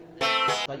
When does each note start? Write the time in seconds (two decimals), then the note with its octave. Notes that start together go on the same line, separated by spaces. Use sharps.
0.21 A3 C4
0.48 G#3 B3